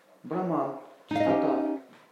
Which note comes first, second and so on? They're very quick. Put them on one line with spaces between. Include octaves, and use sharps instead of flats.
D#4 F5 D#5 C#4 G4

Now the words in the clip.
Браман, чистота.